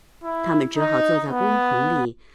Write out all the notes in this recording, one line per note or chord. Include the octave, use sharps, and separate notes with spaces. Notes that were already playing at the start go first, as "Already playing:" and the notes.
E4
D#4
B3